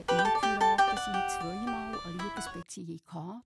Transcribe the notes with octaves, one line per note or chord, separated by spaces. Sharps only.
G4 B4 B5
G5
A4 A5
D5
G4 G5
G4 A4 A5
G4 G5
D5
F#5
G4
D5
G4
D5
E4 E5
F#5
C#5